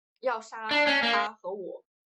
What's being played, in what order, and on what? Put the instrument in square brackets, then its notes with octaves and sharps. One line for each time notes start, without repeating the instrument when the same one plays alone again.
[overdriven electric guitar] D4
C#4
A#3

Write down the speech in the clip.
要杀他和我，